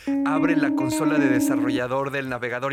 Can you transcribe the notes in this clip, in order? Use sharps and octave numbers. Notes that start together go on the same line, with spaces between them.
C#4
D#4
D4
D#4
D#4
D4
C#4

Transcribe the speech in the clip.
abre la consola de desarrollador del navegador.